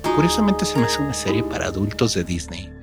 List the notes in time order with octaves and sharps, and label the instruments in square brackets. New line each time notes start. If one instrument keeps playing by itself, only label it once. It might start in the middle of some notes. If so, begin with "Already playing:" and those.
[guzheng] G#3 D#4 [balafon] F4 F#4
[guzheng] G#4 A#5 [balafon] A#4
[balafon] D#4 E4 G4